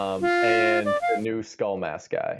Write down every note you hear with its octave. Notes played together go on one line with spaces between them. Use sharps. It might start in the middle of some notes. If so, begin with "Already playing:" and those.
F4
D5
F5